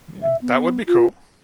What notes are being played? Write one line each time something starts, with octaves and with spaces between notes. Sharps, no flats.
E5
B3
F4